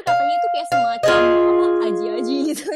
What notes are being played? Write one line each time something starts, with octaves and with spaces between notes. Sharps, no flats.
F5
F5
F4 G#4 D#5